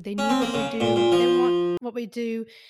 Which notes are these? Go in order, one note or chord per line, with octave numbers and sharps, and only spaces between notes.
C#4
C4
A#3
C#3
A#2
A#2
F3